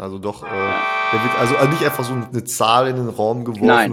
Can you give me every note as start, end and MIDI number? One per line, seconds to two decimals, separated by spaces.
0.43 2.23 55
0.43 2.23 57
0.43 2.23 75
0.43 2.23 79
0.43 2.23 86